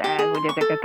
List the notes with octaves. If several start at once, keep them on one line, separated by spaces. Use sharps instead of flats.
G4
G#4
C6
C#6
A4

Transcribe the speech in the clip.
el, hogy ezeket